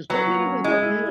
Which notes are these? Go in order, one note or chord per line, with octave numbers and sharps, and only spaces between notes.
F#3 B4
A#3
C#4
G#3 E4
E4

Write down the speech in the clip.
ustedes vieron el partido